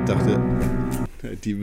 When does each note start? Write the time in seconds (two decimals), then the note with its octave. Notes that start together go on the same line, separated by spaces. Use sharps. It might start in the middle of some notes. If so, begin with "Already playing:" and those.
Already playing: C2 B2 F#3
0.16 C2 B2 F#3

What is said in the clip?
dachte, die